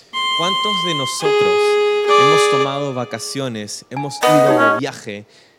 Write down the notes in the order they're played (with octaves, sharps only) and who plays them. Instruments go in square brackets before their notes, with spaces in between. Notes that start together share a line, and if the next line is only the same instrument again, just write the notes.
[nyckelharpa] C6
G#4
G#4 D5
[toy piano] G#5
[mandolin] B3 [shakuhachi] D#5
[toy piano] D#4 G4 C#5
[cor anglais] C#4